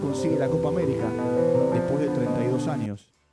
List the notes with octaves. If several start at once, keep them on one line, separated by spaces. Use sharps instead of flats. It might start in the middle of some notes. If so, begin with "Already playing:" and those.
Already playing: G2 G3
C3 D5
C5
C3 B4
E2
G3
A2
B3
B2 A4
B4
E3 C5
C5
C3
D5
F3 C5
D3
B3
B2
D3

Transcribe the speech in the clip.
consigue la Copa América después de 32 años.